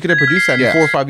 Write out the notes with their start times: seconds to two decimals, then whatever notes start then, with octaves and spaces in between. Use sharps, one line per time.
0.09 G#6
0.18 B6
0.28 F6
0.37 C7